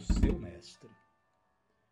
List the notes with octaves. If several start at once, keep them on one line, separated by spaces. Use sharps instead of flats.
D#4
C#4
D#4
F4